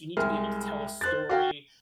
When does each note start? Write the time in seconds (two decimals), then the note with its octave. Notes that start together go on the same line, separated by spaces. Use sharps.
0.17 C2 G#3 F6
1.01 C5 F#6 A6
1.29 F#4 F5 G5